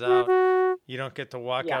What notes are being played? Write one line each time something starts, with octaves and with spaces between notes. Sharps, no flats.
F#4
F#4